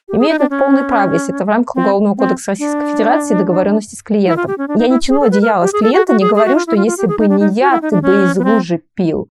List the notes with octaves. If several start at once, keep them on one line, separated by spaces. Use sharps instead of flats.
G4
G#4
D#4
D4
C#4
C4
C4
D4
E4
F4
G4
C#4
D4
D#4
E4
G#4
A4
B4
A#4
G4
G#4
A4
F#4
F#4
G#4
G#4
F#4
F4
E4
F4
F4
G4
G#4
D#4
D4
D#4
F#4
E4
D#4
D4
C#4
B3
C4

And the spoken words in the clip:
Имеют на это полное право, если это в рамках Уголовного кодекса Российской Федерации и договоренности с клиентом. Я не тяну одеяло с клиента, не говорю, что если бы не я, ты бы из лужи пил.